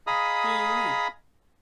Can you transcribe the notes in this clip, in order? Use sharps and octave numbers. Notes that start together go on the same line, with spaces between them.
G#4 D#5 F5 A#5 B5 D#6